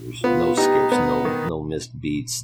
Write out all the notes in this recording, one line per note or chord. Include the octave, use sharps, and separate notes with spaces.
B3 F4
D#4 G4
B3
D#3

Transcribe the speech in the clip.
There's no skips, no no missed beats.